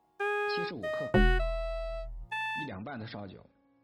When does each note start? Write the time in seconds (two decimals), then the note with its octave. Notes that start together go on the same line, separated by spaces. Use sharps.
0.20 G#4
0.83 D#5
1.14 E1 F#4
1.39 E5
2.32 A5